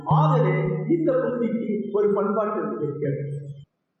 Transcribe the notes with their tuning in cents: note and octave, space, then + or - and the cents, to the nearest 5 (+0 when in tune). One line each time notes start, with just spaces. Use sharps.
D#3 -20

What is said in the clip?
ஆகவே இந்த பகுதிக்கு ஒரு பண்பாட்டு இருக்கிறது